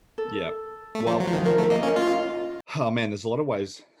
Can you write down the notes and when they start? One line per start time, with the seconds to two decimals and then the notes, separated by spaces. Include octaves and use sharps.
0.18 A4
0.95 A3
1.07 F3
1.20 F#3
1.28 F3
1.33 D#3
1.45 F3 A#4
1.58 A3
1.70 A#3 D#5
1.83 C#4
1.96 F4 D#5